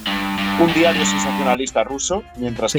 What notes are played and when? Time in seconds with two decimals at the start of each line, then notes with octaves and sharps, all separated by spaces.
0.07 G2
0.38 G2
0.69 G#2
0.85 G2
0.95 F#2
1.00 G2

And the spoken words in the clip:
un diario sensacionalista ruso mientras Sí.